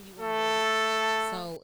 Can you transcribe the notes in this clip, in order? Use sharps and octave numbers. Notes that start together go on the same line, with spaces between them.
A3 A4